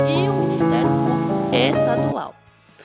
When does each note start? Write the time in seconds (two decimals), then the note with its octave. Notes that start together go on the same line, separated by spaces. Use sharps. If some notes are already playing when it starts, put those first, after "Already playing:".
Already playing: C#3 C#5
0.15 C#3
0.38 E3
0.60 E3
0.84 C#3
1.06 E3
1.29 G3
1.52 C#3
1.75 C#3 D#5
1.97 C#3